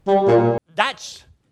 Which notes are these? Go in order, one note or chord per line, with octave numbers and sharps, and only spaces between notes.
G3
A#2